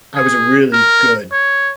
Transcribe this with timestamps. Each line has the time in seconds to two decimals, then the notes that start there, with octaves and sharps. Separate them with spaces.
0.16 G#4
0.73 A#4
1.32 C#5